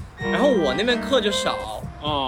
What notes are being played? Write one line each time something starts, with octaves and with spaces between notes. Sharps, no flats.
G3 F4 F#4 A#4 A#6
G4
G3 A3 A#3 D#4
C5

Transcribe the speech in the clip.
然后我那边课就少，哦。